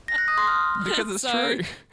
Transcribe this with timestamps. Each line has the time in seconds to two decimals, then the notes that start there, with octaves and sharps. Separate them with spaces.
0.08 A#6
0.18 F#6
0.28 D#6
0.38 C6
0.47 F6